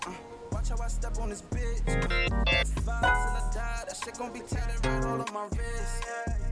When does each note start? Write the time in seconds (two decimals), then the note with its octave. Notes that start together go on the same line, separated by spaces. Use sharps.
1.87 B2 D#3 F3 C4 G#4 A#4
2.10 F4 A#4 C5 F5 E6
2.31 G3 A#3
2.47 C5 C#5 E5 F5 A5 D6
3.03 G#4 B4 F#5
4.83 C3 G#5